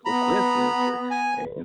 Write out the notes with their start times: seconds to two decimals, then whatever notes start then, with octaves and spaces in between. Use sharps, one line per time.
0.05 B3 A#5 B5
1.10 G#5